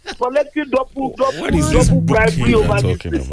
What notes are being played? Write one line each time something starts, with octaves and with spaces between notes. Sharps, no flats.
D#2 E3
B2 F3
E3
D3 E3
E1 C#2
B2 D3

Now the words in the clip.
collecting double, double, What is this double booking bribery you're over talking thing?